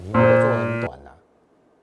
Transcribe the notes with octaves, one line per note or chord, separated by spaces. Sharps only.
A#2 C5